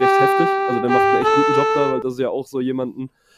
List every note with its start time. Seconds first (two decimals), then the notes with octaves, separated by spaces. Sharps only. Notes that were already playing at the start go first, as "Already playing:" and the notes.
Already playing: G4
0.89 G4
1.23 A4